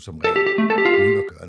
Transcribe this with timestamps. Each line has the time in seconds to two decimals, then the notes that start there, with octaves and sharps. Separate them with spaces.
0.24 A4
0.36 G4
0.46 G4
0.58 A3
0.70 A4
0.78 G4
0.85 F4
0.93 G4